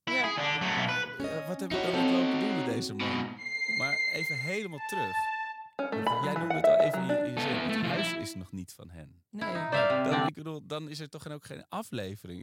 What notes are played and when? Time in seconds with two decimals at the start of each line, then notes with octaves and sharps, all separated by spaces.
0.08 E4
0.24 G#4
0.38 D3 D4
0.61 F#3 A3
0.77 B1 B3
0.89 B4
1.20 C#4 D#5
1.71 D#4 E4 F#4 C#5
1.94 C4 F#4 A4
3.00 G#2 B2
3.42 C7
4.78 A5
5.79 C#4
5.92 A3
6.07 B5
6.23 F#3
6.36 E3
6.50 F#5
6.64 E5
6.80 E5
6.94 F#3
7.09 D4
7.37 B3 A4
7.54 B3 E4
7.69 A3
7.83 F3 E4
7.97 E4
9.41 E4
9.55 D#4
9.72 C5 D5 E5 F5
9.90 C3
10.11 D3 C4 D5